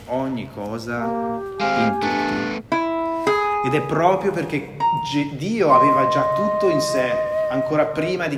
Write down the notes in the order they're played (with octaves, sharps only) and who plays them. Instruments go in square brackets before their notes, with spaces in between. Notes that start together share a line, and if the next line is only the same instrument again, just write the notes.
[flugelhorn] A#3 [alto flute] G4
[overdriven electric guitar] G#3 C4 [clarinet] F5 [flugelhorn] G#5
[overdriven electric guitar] A3 B3 [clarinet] D4
[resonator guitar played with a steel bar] E4
G#4
A#5
[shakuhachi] D#5 [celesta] C6